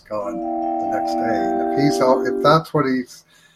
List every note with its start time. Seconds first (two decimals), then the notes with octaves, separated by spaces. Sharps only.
0.20 B3 E4 D5 F5
0.42 E5 G5
0.62 E5 G5
0.84 E5 G5
1.05 B3 E4 D5 F5
1.34 G4
1.61 G4
1.78 G4
1.90 B3 D4 F4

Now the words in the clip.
gone the next day. And if he's out, if that's what he's,